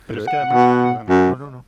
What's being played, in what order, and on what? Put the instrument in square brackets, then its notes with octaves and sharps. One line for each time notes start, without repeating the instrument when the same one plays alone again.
[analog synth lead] F#5
[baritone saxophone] B2
F#2